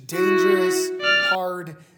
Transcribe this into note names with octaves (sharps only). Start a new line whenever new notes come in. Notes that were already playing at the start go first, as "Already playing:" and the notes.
E4 F#4
D5 F6